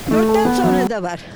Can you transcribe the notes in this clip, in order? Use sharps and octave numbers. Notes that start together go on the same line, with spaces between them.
A3
A4
B3
F#3